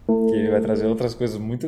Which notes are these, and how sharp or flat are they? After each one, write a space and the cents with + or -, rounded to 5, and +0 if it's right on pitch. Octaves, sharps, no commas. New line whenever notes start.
A3 +25 E4 +25 A4 +40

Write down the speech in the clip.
que ele vai trazer outras coisas muito